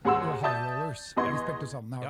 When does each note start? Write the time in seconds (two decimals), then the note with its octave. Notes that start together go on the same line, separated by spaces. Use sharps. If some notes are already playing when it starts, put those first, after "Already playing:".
0.05 D#2 G#4 F#5 C6 E6
0.43 D5 E5 A5 D#6 G6 A6
1.16 E2 B3 D#5 C6 C#6 G#6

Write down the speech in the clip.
og High Rollers. Ja. Vi spilte jo sammen i High Rollers.